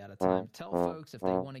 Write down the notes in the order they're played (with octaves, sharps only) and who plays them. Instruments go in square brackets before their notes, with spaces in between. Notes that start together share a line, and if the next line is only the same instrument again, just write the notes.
[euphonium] F#2
F2
F#2